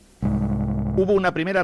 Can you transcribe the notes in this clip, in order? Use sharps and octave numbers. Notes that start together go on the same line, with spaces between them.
C2 G#2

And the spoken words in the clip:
Hubo una primera